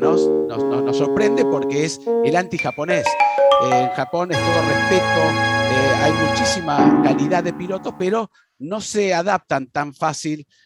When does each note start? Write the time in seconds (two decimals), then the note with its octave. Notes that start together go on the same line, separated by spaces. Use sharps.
0.01 D#2
0.57 C#3
2.07 A#3
2.59 D7
2.90 D5
3.06 A#5
3.20 G#5
3.38 C#5
3.52 D6
3.72 F#5
4.33 E2 A2 C#5 G#5 G#6 C7
6.78 D2 B2 D3 D#3 G#3